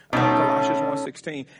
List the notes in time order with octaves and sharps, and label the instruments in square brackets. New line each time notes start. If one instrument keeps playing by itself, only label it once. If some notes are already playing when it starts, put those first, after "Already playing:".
[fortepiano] B2 [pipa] A3 D#4 [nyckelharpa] C#4 A4